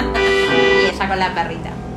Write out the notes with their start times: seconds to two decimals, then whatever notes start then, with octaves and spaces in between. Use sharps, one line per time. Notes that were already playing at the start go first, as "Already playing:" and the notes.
Already playing: G2 D3 G3 B3
0.14 G4 B4
0.48 D2 C#3 E3 B3 G4 B4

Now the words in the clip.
y ella con la perrita.